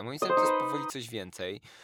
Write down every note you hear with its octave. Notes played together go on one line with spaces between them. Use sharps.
D#5
C5
D#4
B4